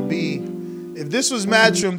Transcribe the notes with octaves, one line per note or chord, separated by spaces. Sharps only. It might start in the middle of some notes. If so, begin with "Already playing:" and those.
Already playing: G3 B3 D4
F3
G3
F3